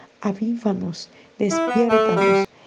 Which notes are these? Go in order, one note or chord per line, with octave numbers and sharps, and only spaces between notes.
E4
B3
A3
G3